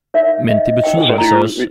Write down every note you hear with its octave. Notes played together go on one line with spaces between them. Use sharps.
D#4 A#4 C#5 E5
D#5
D#5
D#4 A#4 C#5 G5
G#5
A#5